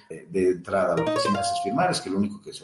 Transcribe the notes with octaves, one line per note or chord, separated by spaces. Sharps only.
A#4
D#4
C#5
C5
F5